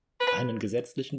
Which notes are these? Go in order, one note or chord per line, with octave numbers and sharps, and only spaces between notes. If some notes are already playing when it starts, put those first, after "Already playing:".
B4